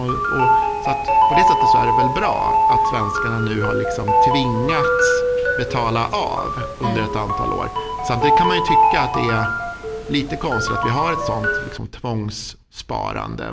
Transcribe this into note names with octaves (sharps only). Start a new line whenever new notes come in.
D6
G#4
F6
G#4 A5
G#4 G#5
F5 G#5
C#5 A5
B5
F5 A5
B5
G#4
A5
G#4 B5
A5
C#5
F5 G#5
A5
G#4
A5
G#4 A5
C#6
G#4
D6
G#4 F6
G#4
B4 F6
F5
B4 A5
F5 B5
B4
D6
B4
F6
B4 F#6
B4
C#5 F#6
G#4
C#5
G#4
C#5 D6
C#5
F5 B5
G#4
F#5 C#6
F#5
A4 B5
F#5
A4 A5
A4 B5
A4 A5
G#5
F#5
B5
F5 D6
F6
F5
F6
F5
A4
A4
F5
A4 F6
C#6
F5
B5
D5 C#6
D5
G#4 F#6